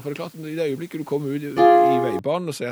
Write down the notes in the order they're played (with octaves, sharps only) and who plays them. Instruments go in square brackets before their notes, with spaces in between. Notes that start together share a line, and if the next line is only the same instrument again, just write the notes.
[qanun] F4 G#4 D5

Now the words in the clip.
For det er klart, i det øyeblikket du kommer ut i- i veibanen og sier